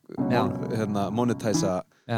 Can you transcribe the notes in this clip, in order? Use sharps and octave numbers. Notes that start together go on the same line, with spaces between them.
C#2 B2 F#3
E3